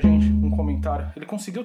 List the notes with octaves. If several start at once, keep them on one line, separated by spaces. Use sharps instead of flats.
D#2 G#3